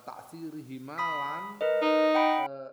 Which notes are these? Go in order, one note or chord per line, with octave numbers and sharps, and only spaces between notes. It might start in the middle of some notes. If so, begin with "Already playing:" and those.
B5 D#6 B6
A#4 B4 D#5
D#4
F#5 G5 B5